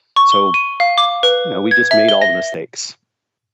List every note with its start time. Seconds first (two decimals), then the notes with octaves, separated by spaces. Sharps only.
0.16 C#6
0.32 G7
0.54 D#7
0.80 F5
0.98 D6
1.23 B4
1.71 G#6
1.91 E5
2.08 G7
2.21 A#6